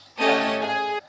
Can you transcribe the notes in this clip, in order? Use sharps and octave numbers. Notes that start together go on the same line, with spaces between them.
A3 C#4 G4 D#5 A5 D#6
G#4